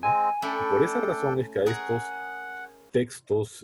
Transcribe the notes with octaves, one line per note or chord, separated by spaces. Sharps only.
G#3 C4 G#5
A3 C#4 D4 E4 A4 G5
G#4 A#4 C#5 F#5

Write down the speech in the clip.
¿no? Y por esa razón es que a estos textos